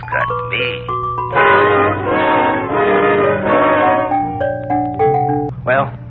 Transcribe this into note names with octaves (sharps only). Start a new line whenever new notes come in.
A5
B5
C#6
B4 D6
B4
F#4 D6
D6
F#4 B5
C#5
F#4 C#5
C#4
B4
C#4
F#4
D4
C#5 D5
D4 E5
F#4 F#5
D4 G5
C#5 D5
D4 F#5
A4 G5
F#5
D4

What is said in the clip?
got me. Well,